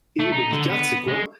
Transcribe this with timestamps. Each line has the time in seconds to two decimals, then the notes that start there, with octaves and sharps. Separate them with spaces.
0.19 A3
0.32 D#4
0.51 D3
0.70 B3
1.08 G#3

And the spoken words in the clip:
Et Baby Cart, c'est quoi?